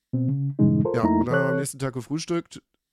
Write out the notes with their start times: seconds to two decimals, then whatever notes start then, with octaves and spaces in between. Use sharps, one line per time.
0.13 B2 C4
0.28 C#3
0.59 G2 A#2 C#3 E3 G#3 D#4
0.85 F4 A4 A#4 C5
1.02 F2 A3 A#3 D#4 E4 A#5
1.30 E3 A4 C#5 F#6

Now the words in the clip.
Ja, und dann haben wir am nächsten Tag gefrühstückt